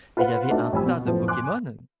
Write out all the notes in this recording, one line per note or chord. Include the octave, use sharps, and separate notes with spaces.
F4 B4 C5 F5 F#5
A3 D4 D#4 F#4
A1 F3 G3 G#5 B5 E6
B2
F#2 A2 F3 B3
G#5 C6 D6 F#6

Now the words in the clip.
et il y avait un tas de Pokémon